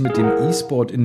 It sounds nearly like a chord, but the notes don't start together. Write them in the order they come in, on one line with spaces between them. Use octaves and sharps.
F5 G#4 E4 A#4 F#5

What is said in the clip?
mit dem E-Sport in